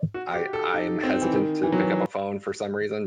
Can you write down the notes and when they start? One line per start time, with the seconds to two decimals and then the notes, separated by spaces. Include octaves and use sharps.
0.14 F#4
0.34 G4
0.53 A4
0.74 D#4
1.04 C4
1.22 E3
1.33 D#3
1.63 E3
1.72 F#3
1.82 E3